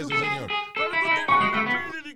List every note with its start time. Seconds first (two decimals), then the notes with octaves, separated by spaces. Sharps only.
0.12 A4
0.24 G#4
0.50 G#4
0.77 A4
0.93 E4
1.05 E4
1.11 D#4
1.28 C#4 C#6
1.40 G#3
1.54 A3
1.66 B3